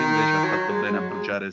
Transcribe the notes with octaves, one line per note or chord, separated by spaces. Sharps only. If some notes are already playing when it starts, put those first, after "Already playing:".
Already playing: D#3
F#3
G#3
G#3
F#3
G#3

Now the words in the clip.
invece ha fatto bene a bruciare